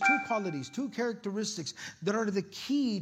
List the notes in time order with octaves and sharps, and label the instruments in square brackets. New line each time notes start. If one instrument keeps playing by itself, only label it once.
[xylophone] G5 F6 G6 D7